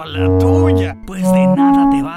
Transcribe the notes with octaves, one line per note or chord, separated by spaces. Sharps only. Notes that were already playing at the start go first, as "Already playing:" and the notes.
F#2
F#3
C#4